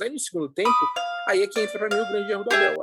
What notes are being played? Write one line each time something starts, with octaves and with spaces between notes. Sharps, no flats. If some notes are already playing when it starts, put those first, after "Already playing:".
B5 D6 D#6
F5
D5
F5
G4 G#4 E5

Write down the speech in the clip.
Aí no segundo tempo, aí é que entra para mim o grande erro do Abel.